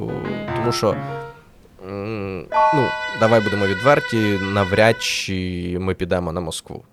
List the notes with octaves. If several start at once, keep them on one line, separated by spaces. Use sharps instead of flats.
B3
G#3
C#2
E6
C#3
A#4
B4 D#5 A5 C#6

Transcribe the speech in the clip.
тому що. Ну, давай будемо відверті, навряд чи ми підемо на Москву.